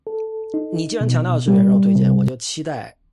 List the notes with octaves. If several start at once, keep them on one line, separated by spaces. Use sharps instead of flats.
A4
D#4
B2
G3
C3